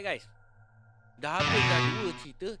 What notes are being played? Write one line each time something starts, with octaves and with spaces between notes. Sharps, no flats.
D3
F2
B2